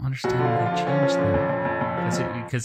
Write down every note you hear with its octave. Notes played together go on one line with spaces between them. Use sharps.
F2 F#4
D3
F4
F3
F4
D3
F3 C#4
F3
D3
F2
F2
F2
F2
F3
F2